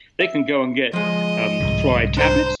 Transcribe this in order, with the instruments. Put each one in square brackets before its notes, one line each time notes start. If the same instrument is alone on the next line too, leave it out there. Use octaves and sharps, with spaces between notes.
[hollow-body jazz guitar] E5
[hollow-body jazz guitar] F3 G#3 [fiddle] D#5
[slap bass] C2 G#2 D3
[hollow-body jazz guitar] D4 A#5 [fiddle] C5